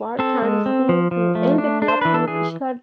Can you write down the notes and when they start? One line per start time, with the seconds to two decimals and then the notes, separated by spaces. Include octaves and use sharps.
0.19 C4 A4
0.42 G#3
0.66 C4
0.89 F3
1.11 F3
1.35 A3
1.58 D4
1.82 D4
1.88 C5
2.01 E3 B4
2.14 A4
2.28 E3 G#4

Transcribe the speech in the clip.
var. Kendisini hani elbette yaptığımız işler